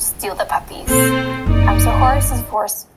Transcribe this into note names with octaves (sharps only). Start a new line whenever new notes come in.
B2 A#3 C4 A4 C5
F#1 G2 D#4 D5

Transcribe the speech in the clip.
steal the puppies. Um, so Horace is voice,